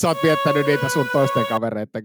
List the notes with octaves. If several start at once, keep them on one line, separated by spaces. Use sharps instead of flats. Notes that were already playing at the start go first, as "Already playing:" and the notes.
C#5
B4
C#5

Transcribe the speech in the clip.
sä oot viettänyt niitä sun toisten kavereiden